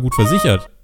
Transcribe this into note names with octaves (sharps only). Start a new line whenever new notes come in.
C#6
A#5
D#5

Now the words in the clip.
gut versichert.